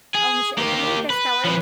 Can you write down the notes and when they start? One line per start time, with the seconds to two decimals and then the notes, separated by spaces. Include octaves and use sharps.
0.15 G#4
0.58 A#3 G4
1.10 B4
1.45 F3 B4